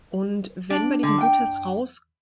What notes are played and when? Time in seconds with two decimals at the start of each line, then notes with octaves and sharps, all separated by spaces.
0.70 D4
1.03 D3
1.21 G5